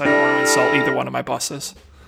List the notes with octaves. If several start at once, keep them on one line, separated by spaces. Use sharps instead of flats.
G3 D4 E4 A4 F6 A#6